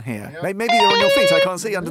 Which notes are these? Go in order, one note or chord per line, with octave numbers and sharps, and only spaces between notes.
F5
A#5
A#4
C#5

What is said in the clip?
here. Yeah. Maybe they're on your feet. I can't see under